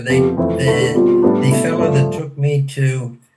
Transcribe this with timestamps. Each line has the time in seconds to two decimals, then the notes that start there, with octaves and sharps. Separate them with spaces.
0.09 F2 C3 F3 B3 G4
0.37 F2 E3 A3 C4 E4
0.66 D3 A3 E4 A4
0.80 G4
0.94 B2 G3 C4 F4
1.23 A2 G3 B3 D4
1.51 B2 A3 E4
1.79 G2 F3 A3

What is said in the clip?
They the the fellow that took me to